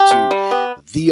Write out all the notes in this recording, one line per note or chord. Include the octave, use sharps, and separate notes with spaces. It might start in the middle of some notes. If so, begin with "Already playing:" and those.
Already playing: G4
C3
G3
B3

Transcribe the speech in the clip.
to the